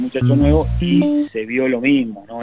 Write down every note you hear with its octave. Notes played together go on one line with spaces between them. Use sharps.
B2
D2
A#1
F3
D4